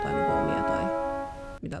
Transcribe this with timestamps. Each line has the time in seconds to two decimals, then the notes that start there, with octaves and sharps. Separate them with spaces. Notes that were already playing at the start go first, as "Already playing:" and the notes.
Already playing: G#4
0.11 C#4
0.28 E4
0.45 C#4
0.63 E4
0.81 C#4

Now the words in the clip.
tai niinku omia tai mitä